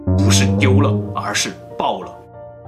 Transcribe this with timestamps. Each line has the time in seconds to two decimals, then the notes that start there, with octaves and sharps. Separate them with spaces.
0.07 F#2
0.19 G2
0.48 G2
0.58 G#2
0.67 G2
0.77 G#2